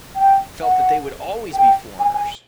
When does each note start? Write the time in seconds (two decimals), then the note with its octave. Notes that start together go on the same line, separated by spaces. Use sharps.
0.16 G5
0.63 F#5
1.54 G5
1.99 G#5
2.14 G#5